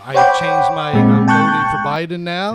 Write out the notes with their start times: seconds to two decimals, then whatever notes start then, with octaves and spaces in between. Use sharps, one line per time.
0.14 C5 C#5 F#5 G5 B5 D6
0.93 A#2 G#3 C4
1.28 G5 A5 C#6 F#6 G6